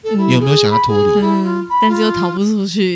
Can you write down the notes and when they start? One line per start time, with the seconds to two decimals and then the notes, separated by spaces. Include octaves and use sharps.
0.03 A4
0.17 E4
0.39 G#4
0.70 B5
0.87 G#4
1.21 E4
1.43 F4
1.69 B5
1.88 F4